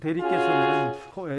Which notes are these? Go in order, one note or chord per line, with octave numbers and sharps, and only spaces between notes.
C#4 F4 F#4 G#4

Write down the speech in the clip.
대리께서는 거-